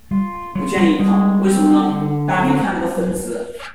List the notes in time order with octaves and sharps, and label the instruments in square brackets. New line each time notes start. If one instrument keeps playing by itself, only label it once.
[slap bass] G3 [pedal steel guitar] F4
[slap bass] F#3 [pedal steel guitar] F4
[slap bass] G3
[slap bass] G3 [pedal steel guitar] G#3
[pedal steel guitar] C4
D3
D3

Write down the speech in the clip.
不建议啊。为什么呢？大家可以看这个分值，